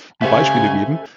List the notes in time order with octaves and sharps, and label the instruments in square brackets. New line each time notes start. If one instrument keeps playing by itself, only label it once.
[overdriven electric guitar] C#2 C#3 [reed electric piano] G4 C5 F5 [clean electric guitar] A4 E5 [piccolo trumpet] G#5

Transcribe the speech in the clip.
und Beispiele geben.